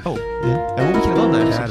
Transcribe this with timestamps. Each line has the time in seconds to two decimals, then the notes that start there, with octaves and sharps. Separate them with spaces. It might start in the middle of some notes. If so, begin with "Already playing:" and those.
0.16 A#4
0.43 F4
0.79 C#4 F#4 D#5 E5
0.94 C#4 E4 A#4
1.15 E3 C4 D6
1.40 C4 D#4 B4 A#5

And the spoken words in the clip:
Oh, ja. ja hoe moet je dat dan eigenlijk ja, zeggen?